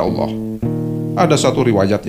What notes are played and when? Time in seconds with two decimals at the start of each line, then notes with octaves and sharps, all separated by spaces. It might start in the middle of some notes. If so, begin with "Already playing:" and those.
0.07 A2
0.62 A#2 D#3